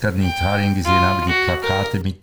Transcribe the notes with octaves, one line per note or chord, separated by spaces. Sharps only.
G5
F4
F#4
A#4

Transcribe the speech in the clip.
gerade in Italien gesehen habe, die Plakate, mit